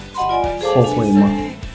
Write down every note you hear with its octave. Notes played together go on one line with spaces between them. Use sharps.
D#5 F#5 B5 C6
F4 D5 G#5
G#4 A4 C5 F5 A5 D6
D4 A4 G#5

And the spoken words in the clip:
后悔吗？